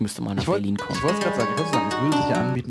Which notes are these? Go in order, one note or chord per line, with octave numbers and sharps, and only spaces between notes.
B4
C#5
G#3
G3
C#5
G#5
D#4
F#4
D4
F#3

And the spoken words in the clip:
müsste mal nach Ich wollte Berlin kommen. ich wollte es gerade sagen, ich wollte sagen, es würde sich ja anbieten,